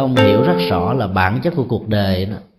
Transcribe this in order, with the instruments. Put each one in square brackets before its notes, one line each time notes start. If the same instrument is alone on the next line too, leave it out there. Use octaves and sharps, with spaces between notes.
[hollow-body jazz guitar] C4 A4 [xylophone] C5 F7